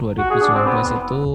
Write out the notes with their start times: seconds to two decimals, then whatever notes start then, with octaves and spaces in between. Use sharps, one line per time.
0.19 F#4
0.31 G#4
0.42 D4
0.54 C4
0.66 B3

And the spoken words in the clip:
2019 itu